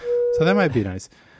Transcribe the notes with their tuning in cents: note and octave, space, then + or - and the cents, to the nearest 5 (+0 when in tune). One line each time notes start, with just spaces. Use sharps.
B4 -40